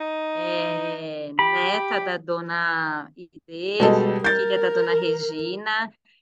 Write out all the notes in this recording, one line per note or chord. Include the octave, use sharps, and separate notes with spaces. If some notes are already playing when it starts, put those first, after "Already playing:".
D#4
G4 B5
B2 G3 G#3 A4
A#4 G6 A6